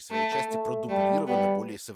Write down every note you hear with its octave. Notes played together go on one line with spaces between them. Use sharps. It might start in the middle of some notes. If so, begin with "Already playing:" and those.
A3
A3
G3 A3
G3 B3